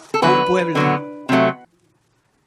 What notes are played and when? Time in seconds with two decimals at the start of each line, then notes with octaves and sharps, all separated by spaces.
0.14 A4
0.22 D3 F#3 B3 B4
0.75 D3 F#3 B3
1.29 C3 F#3 A3